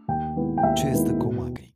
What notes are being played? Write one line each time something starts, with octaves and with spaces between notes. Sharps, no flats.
D#2 G5
D#3 G#3 B3 E4
G5
D#2 E5
D#3 G#3 B3 E4
B2